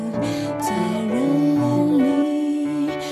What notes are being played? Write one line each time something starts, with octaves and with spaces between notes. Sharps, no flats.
A#1
D3
D4
A5
F3
D#5
B4
D#3
B2
F3
B4
D4